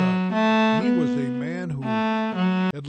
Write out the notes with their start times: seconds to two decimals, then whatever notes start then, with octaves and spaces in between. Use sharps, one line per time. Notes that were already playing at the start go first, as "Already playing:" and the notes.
Already playing: F#3
0.33 A3
0.83 B3
1.84 A3
2.35 F#3